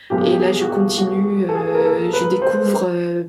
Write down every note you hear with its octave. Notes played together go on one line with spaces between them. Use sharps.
B1 B2 G#3 G4
G4
G#4
F#4
G4
F#4
A4
G#4
A#4
A4
B4
C5